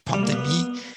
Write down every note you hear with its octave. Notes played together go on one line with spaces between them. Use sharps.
G3
A#3
B3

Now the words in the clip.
Pandemie